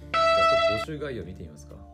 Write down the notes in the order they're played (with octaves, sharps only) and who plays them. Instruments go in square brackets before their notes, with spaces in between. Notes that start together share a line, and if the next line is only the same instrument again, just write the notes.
[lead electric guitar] E5